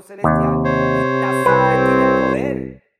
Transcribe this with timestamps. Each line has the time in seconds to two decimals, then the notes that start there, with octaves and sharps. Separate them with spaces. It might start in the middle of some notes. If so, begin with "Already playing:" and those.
0.24 D#2 C3
0.65 C5 C#5
1.46 C2 C3 C4 B4